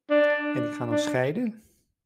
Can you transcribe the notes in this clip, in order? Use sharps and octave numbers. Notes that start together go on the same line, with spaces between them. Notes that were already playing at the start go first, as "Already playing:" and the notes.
D4
D4